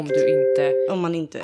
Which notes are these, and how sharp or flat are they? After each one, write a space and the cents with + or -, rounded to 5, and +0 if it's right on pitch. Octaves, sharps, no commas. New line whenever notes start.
G4 +10 C5 +0